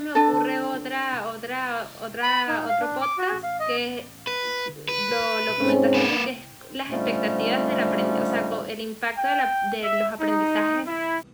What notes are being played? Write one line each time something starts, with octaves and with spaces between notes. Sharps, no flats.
D4 A4
B5
D#4
F5
D4
D6
F#4
F5
D#5
B4
B4
G#2 C4 C#4
A#3 B4
G#2 D3 F3 G3 A3 C#4
G5
E5
D#4
E4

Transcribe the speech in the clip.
me ocurre otra, otra, otra, otro podcast que lo, lo comentaste tú, que es las expectativas del aprendizaje, o sea, el impacto de, la- de los aprendizajes